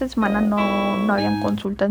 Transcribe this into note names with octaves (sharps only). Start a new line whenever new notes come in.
F#1 D#5
B1 E4 C#6
G#2 D#4 G#5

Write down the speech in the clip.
de semana no, no habían consultas